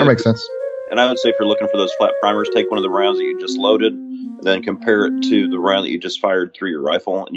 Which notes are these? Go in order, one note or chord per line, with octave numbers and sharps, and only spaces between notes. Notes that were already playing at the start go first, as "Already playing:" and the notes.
Already playing: A#4
C5
C#5
C5
C5
C#5
D#5
C#5
A#4
F#4
F#4
F4
F#4
C4
A#3
C4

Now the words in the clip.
that makes sense. And I would say if you're looking for those flat primers, take one of the rounds that you just loaded and then compare it to the round that you just fired through your rifle. And